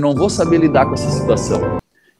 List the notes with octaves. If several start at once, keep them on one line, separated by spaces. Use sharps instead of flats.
E1 D6
D2 D3 G3 D6
E1 C6
D5
D2 D3 G3
C5
C5
B1 B4
A4
A2 F#3 C4 C5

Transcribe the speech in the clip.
não vou saber lidar com essa situação.